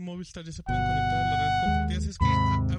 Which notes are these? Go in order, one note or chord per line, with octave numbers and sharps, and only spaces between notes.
G1 B2 F#5
D#2 G#3
D#2 G#2 C3 B5